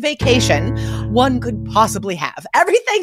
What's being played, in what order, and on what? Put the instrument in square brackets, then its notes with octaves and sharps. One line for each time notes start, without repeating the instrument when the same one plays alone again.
[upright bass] C#2 A2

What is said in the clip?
vacation one could possibly have. Everything